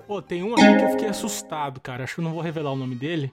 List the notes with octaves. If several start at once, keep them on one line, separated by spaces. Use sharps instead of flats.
G#3 C4 C#4 D#4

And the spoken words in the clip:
Pô, tem um aqui que eu fiquei assustado, cara. Acho que eu não vou revelar o nome dele.